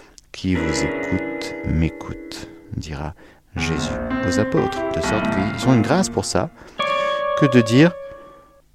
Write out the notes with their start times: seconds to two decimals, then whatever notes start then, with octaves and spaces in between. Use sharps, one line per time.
0.55 C#4 D4 E4 G#4 A#4 B4
3.57 E2
3.78 A#1
4.10 C4
4.57 G4
4.76 E4
5.04 B1
5.23 A2
5.38 F5
5.63 A#2
6.79 C#5 D5 C#6